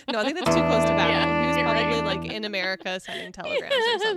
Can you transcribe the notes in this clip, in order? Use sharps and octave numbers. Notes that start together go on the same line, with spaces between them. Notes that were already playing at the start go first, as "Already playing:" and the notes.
E2 D4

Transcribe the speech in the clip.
No, I think that's too close to Yeah, battle. he was probably right. like in America sending telegrams or something.